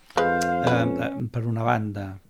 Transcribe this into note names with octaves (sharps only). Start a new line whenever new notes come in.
F2 G#3 B4 C5 F5
C#4 B4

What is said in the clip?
Eh, per una banda.